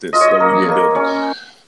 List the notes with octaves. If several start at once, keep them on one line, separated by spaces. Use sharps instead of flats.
F4 D#5
C#5
D#5
A#3
A#3
C#4 C#5